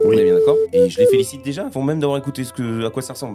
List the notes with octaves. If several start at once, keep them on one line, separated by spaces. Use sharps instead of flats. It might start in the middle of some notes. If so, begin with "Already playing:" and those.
Already playing: A4
B4
B4
G4